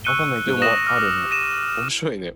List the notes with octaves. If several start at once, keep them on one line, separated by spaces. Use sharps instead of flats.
C#6 E6 F#6 C#7 D#7 G7
D#6 A#6 E7 F#7
D6 F6
A#6 D#7 E7